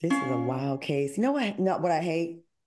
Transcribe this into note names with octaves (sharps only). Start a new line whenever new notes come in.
C#4 F5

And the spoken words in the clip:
This is a wild case. You know what? Not what I hate.